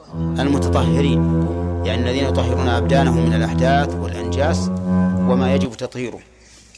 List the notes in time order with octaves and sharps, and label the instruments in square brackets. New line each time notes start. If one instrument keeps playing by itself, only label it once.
[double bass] E2
F2
E2
F2
F2
E2
E2
F2
F2
F#2
F#2
F#2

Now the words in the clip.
المتطهرين يعني الذين يطهرون أبدانهم من الأحداث والأنجاس وما يجب تطهيره.